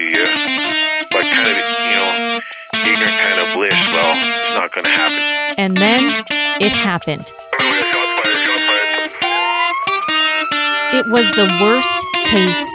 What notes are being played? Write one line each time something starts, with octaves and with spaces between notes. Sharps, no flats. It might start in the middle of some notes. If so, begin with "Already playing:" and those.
D#4
D#4
D4
C4
D4
F4
D#4
F4
D4
C4
A#3
A3
A#3
A3
A3
F3
G3
A#3
A3
A#3
C4
A#3
D4
D#4
D4
D4
C4
A#3
A3
D4
C4
A#3
C4
D4
F4
F4
D#4
D4
D#4
D#4
F4
G4
D#4
D4
D#4
D#4
F4
F4
D#4
D#4
D4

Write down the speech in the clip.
you, but kind of, you know, ignorant kind of bliss. Well, it's not going to happen. And then it happened. Hello, we got shots fired. Shots fired. It was the worst case